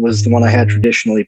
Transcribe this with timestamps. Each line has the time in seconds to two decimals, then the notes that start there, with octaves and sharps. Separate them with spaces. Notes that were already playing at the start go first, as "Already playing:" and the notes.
0.10 G#2
0.41 G#2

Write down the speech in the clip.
was the one i had traditionally